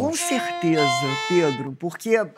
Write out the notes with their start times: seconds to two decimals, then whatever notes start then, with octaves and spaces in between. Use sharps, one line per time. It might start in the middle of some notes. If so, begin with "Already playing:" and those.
0.19 F4
0.74 F5 C6
1.07 A4